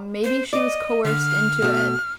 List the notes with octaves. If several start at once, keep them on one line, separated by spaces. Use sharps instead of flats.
C5
D5 D#5
D3 F6
B2 A3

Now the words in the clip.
Maybe she was coerced into it.